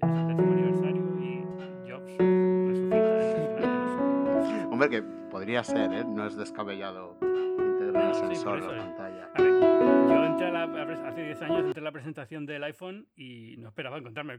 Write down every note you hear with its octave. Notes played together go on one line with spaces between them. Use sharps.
E3
F#3
F#3
A3
B3
C#4
C#4
E4
C#4
E4
F#4
F#4
E4
F#4
E4
B3
C#4
E4
E4
F#4